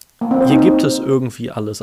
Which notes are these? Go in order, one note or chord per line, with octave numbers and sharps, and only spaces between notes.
A#3
C4
C5
D#4